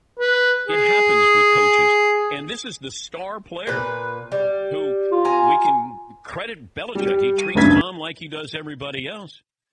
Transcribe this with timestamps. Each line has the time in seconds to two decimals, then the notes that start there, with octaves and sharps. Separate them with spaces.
0.20 B4
0.68 G#4
3.67 A#2 B4
4.32 G3
5.12 F4
5.25 G#5 A#5
6.95 G3 G4
7.38 D#7
7.55 F#1 D2 G2 C#3 G#6 B6